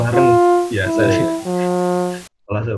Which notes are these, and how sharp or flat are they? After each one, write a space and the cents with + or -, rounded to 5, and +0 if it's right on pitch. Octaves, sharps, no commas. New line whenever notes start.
F4 +10
E4 -5
F3 +45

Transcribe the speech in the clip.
bareng biasa sih Iya. kolase